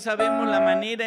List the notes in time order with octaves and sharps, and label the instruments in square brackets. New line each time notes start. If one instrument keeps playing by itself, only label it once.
[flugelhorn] C#4 [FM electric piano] E5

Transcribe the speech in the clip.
sabemos la manera